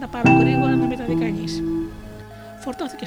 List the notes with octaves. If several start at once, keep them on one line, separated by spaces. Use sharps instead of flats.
C3 E3 G5 E7
E3